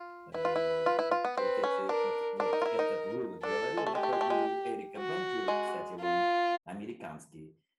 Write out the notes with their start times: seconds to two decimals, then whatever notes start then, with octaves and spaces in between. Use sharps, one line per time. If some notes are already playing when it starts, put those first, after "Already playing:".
Already playing: F4
0.34 E4 B4
0.45 F4
0.56 E4
0.86 F4
0.99 E4
1.11 F4
1.25 B3
1.37 C4 B4
1.64 C#4
1.89 D4 A#4
2.39 D4 A#4
2.53 D#4
2.62 F4
2.66 E4
2.79 D#4
3.43 D4 A4
3.77 G#3
3.87 A3
3.95 G#3 G4
4.03 A3
4.13 G#3
4.21 A3
4.30 G#3
4.97 F#4
5.48 G#3
6.00 F4